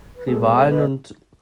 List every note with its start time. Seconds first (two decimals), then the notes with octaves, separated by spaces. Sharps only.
0.15 B4
0.26 B2 G#3 B3 A4
0.41 B4
0.54 A4 C#5
0.69 B4 D#5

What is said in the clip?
Rivalen und